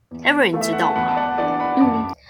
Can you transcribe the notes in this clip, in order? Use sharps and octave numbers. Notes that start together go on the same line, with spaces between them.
E2
E3 A3
E5
F#5
A5
E2 F#5 B5
A5
D5 F#5
E3 D4 D5 F#5
F#5 B5
F#2 A5 D6